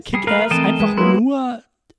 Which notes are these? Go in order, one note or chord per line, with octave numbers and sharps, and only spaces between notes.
G3 G#4
A3 A#4 B4 F5
E3 C4 D#5 G5 A5
G#3 B4
F#3 A#3 B3 E4 C6